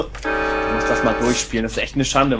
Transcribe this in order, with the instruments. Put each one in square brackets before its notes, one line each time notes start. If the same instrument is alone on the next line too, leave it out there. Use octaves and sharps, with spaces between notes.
[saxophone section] G3 C#4 D#4 A4